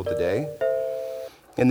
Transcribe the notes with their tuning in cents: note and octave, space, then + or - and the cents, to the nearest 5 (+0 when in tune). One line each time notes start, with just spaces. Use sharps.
A#4 +0 D5 +5
A4 +45 C5 +0 E5 +0